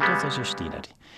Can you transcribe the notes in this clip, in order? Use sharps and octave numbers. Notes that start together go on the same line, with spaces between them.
C#3 G3 G#3 B3